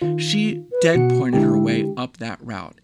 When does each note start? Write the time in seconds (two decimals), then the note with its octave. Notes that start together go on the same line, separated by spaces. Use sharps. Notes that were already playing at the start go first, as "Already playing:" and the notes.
0.01 D#3 F4
0.72 B4
0.93 B2 F#4 C#7
1.33 D3 G#3 E4 G4